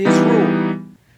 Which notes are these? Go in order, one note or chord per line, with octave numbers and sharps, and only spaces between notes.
E3 G3 B3 D#4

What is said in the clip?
his rule.